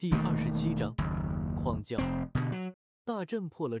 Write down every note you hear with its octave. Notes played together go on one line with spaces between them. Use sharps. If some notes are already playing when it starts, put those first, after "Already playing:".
E1 D#3 A3 A#3
F#1 D#2
F1 C4
B2 D3
F#3